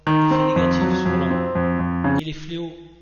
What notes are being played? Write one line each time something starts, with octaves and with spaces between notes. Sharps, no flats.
D#3
C4
F2
F#3
F2
C4
F2
F2
C#3